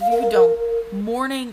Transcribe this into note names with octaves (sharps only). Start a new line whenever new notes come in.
F5
A#4
A#4